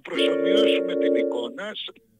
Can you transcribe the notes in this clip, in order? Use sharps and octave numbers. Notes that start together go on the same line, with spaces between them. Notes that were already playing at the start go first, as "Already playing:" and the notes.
C#4 F4 A4 A#4 C#5 D5